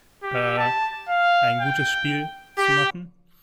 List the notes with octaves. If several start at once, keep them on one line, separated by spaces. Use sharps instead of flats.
G4
A5
F5
G5
G4